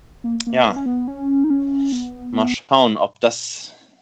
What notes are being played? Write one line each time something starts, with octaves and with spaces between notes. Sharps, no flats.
A#3
A#3
B3
C#4
B3
C#4
D#4
C#4
B3
B3